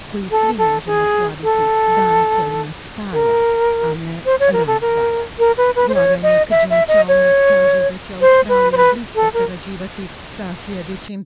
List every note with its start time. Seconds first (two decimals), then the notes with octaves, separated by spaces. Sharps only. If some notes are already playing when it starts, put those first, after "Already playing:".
0.31 A4
0.58 A4
0.86 G#4
1.43 A4
3.13 A#4
4.26 C5
4.40 C#5
4.53 A#4
4.67 A4
4.81 A#4
5.39 A#4
5.58 B4
5.76 B4
5.89 C5
5.94 C#5
6.23 D#5
6.51 E5
6.70 E5
6.88 D#5
7.08 C#5
8.21 C5
8.49 B4
8.72 C5
8.77 B4
9.15 A4
9.34 A#4